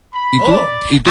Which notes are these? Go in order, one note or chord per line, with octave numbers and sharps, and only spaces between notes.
B5
D5